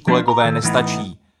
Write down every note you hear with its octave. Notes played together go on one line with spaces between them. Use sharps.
F3 A#3 D4 F4
A#5
D#3 A4
A2 E3 B3 D#4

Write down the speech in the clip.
kolegové nestačí,